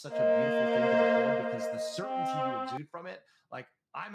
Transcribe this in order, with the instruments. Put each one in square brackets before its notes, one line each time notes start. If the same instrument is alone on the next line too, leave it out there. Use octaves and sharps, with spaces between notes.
[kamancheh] A#3 C5 [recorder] D#5
[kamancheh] C4